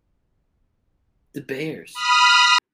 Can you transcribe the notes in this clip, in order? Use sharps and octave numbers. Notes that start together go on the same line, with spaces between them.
B5 D#6 F6